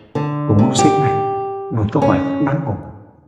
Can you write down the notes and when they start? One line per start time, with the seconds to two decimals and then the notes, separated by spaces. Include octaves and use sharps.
0.15 D3
0.59 C3
0.79 G4
2.02 C#4